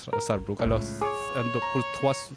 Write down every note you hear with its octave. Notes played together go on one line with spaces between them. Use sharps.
A#4
C#2 A2
G#4 C#5 D6
A#5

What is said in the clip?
Saarbrück. Alors, pour trois,